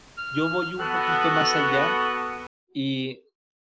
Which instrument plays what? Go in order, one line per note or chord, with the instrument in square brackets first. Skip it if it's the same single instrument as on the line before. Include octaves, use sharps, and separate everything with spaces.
[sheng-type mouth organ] F6
[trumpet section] B3 F#4 [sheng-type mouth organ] A4 F#6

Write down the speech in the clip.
Yo voy un poquito más allá y